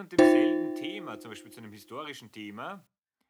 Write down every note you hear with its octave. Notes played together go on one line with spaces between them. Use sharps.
D#4 F4 C5 E5 G5 A6